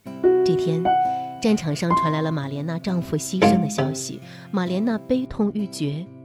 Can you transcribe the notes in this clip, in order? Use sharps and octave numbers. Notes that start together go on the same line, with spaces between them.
F#4
F#5
C6
C2 G#2 F#3 F4 D6
C3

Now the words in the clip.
这天，战场上传来了玛莲娜丈夫牺牲的消息，玛莲娜悲痛欲绝，